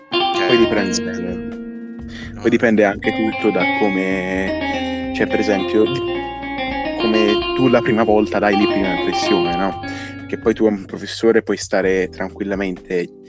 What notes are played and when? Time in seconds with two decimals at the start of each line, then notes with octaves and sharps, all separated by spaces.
0.13 F4
0.20 G4
0.35 F4
0.50 F4
0.63 D#4
0.78 A#3
3.04 C4
3.32 C4
3.60 C#4
4.48 D#4
4.61 C#4
4.74 C4
5.31 C4
5.53 G4
5.59 F4
5.86 F4
6.08 C4
6.15 C#4
6.43 C#4
6.58 C4
6.71 C#4
6.85 D#4
7.00 F4
7.14 F4
7.28 F4
7.42 F4
8.53 G4
8.61 F4
8.70 D#4
8.84 C#4
8.98 F4
9.13 G4
9.22 D#4
9.26 F4
9.45 G4
9.83 C#4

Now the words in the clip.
Cioè, poi, dipende? Poi dipende anche tutto da come, cioè per esempio, come tu la prima volta dai la prima impressione, no? Perché poi tu a un professore puoi stare tranquillamente